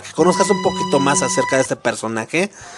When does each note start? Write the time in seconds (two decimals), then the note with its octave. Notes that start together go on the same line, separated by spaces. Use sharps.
0.18 F#3 B5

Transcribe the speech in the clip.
que conozcas un poquito más acerca de este personaje,